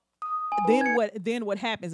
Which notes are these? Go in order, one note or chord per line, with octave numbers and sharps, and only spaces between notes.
D#6
G#5
D#4 B4
G#6 C#7